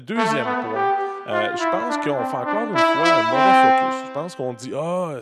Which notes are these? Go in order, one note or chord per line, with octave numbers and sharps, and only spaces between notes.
A3
B3
G4
F4
E4
D4
C4
D4
E4
E4
C4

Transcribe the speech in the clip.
deuxième point. Euh, je pense qu'on fait encore une fois un mauvais focus. Je pense qu'on dit Ah,